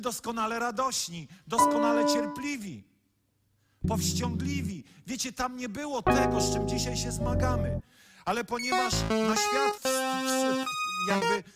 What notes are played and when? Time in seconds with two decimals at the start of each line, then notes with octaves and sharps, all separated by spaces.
1.58 D4 D5 B5
3.84 F2 D#3 F#3
6.07 G#1 B3 F#4 G4 D#5 G#5
7.19 F1 D5
8.59 C#7
8.72 F#4
8.92 A1
9.10 A3
9.36 G#4
9.85 C4
10.66 D#6
11.10 G3
11.22 A#4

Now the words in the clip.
doskonale radośni, doskonale cierpliwi, powściągliwi. Wiecie, tam nie było tego, z czym dzisiaj się zmagamy. Ale ponieważ na świat w, w, w, jakby